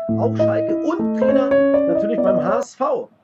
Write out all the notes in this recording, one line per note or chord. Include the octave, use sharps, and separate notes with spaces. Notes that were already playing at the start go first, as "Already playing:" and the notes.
Already playing: E5
A2
E4 D#5
E4
A3
C5
C#4 C#5
C#5
C#4
D5
E4
D#5
B3 D5
D#5
D5
C#5